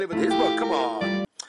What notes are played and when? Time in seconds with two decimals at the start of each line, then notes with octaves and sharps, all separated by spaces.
0.12 A3 E4 F4
0.30 G4
0.64 A#4
1.01 G3 F4 G4 D5